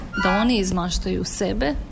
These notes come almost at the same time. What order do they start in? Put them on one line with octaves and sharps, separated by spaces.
F6 F#6 B5 D6 G#5